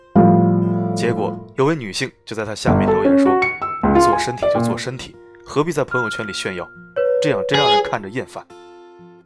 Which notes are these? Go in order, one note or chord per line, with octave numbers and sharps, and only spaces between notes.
A2 F3 G3 F5
G1
A4
C#4
F#4
C#7
E6
C#2
F4
G#5
D5
A#2
F6
B4 C#5
G#4